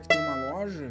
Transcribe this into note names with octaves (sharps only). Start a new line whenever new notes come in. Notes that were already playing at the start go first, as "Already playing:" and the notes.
E5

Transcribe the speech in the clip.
que tem uma loja,